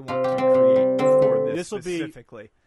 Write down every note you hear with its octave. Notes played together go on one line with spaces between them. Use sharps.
C3 F4
G4
G3
C4
C3
G3
D3 C4
A3